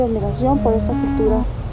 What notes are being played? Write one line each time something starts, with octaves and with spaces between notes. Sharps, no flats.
C#3
G#3
C#4
B3